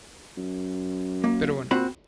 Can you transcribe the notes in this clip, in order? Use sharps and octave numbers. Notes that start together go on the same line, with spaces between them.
F#2
A#3
A#2 C4 F#4 B5